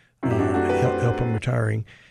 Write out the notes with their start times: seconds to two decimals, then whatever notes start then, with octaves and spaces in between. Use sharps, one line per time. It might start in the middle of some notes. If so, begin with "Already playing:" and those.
0.23 F#2 C4 E4
0.30 G4
0.38 D4 F#4
0.54 A3 D4 F#4
0.69 G4 B4
0.85 C5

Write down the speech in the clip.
Uh, help, I'm retiring